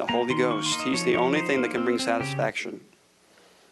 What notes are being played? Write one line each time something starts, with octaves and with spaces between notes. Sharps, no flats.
A#3 A#5
D#3 C6
A#3 C#6
C6
D#4
D#5
F3 C#5
F3 C#5
D#4 C5
A#3
C4
C4
C#3 G4